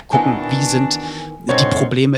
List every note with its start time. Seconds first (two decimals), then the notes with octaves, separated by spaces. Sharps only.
0.13 D#3 E3 B3 D4 F#4 G#5 A5
1.49 G2 A#2 C4 D#4 C#5 F#5 C6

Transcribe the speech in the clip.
gucken, wie sind die Probleme